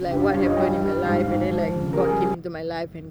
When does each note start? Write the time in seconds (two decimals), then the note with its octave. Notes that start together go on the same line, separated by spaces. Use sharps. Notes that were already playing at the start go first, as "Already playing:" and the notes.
Already playing: C#3
0.10 G2 G4
0.22 F4
0.33 G2 C#5
0.45 D#5
0.57 G3 G5
0.81 G3
1.04 G#2 F5
1.28 G#2
1.51 F3
1.75 C#3
1.93 A#4
1.98 G3 G#4